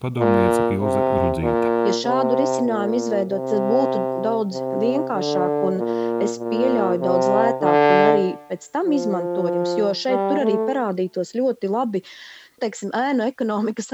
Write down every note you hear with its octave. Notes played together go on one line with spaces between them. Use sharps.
A#2
C3
A#2
C3
A#2
C3
C3
D3
A#2
A#2
C3
D3
F3
G3
A3